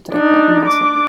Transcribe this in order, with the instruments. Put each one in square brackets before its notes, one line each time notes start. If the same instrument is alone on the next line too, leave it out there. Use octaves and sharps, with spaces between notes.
[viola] D4 D#4
D4 D6